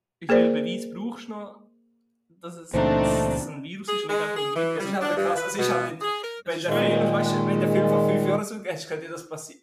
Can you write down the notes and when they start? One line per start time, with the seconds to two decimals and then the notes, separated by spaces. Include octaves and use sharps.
0.29 A#3 G#4 A#4 C5 D5
2.74 C#2 A#2 E3 A3 C4 D4 D#4 C5
3.87 G#4
4.08 G#3
4.36 G#4
4.55 E3
4.79 G3
5.01 D4
5.16 G2
5.35 B4
5.58 B2
6.01 G#4
6.22 A#4
6.67 A#2 D#3 G#3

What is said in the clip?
wie viel Beweis brauchst du noch, dass es, dass es ein Virus ist und nicht einfach nur ein Grippe? Das Also, ist halt krass. Es ist halt nicht, wenn der Film, weißt, wenn der Film vor fünf Jahren so hättest, könnte das passieren.